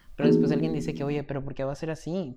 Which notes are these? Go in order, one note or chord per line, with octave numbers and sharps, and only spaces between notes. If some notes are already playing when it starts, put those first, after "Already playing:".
E3 A#3 B3 D#4 F#4 G#4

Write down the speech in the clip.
Pero después alguien dice que, oye, pero ¿por qué va a ser así?